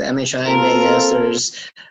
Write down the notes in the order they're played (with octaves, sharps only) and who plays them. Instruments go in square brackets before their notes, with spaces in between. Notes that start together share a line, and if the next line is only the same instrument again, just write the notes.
[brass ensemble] A#3 C4 F4 [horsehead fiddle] A4 [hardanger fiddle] A#4